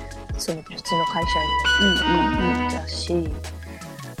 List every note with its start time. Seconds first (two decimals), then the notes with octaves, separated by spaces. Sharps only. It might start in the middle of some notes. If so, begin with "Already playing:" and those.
0.87 B5
1.27 B5
1.65 F#6
2.04 D#4
2.41 B3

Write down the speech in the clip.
勤めてる普通の会社員の人とかもいたし、